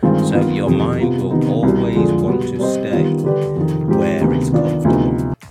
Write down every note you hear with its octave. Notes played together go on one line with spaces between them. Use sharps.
G2 D#3 G#3 C4 F4
D#3 B3 F4
F2 C3 D#3 G3
C3 F3 B3 F4
C3 D#3 B3 D#4
C2 B2 G3
F2 D3 F3 G#3
B2 G3 B3
G3 C4 G4 C5 D#5
D#3 G3 B3 F4
D3 G3 D4 G4 B4
F2 C3 D#3
G#2 F3 C4 G4
D2 C3 D#3 B3
D#3 B3 D4 F4
D2 C3 F3 B3 D#4